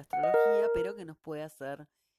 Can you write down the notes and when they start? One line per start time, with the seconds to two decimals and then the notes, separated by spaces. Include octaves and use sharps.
0.13 F#5
0.23 D#5
0.34 A#4